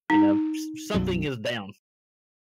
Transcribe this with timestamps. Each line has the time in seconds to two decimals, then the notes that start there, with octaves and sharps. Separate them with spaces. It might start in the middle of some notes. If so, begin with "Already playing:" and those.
0.10 D#4
0.94 B1 F#2 F#3